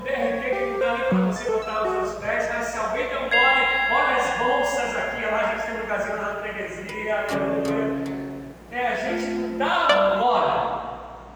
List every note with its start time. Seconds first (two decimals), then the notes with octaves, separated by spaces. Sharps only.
0.22 C#5
0.53 G4
0.81 C5
1.12 F#3
1.36 A6
1.49 A4
1.62 E6
1.85 F#4
3.31 G#6 C7 F7
6.89 B4
7.29 D3 E3 C#4 D4 F#4
7.65 C#3 F3
8.06 F#3
9.06 A3 F4
9.89 G3 D5